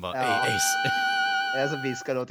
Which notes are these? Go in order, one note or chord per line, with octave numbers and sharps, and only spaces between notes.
G5 F#6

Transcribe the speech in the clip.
bara Ja. "Ey, Ace. Jag som viskar något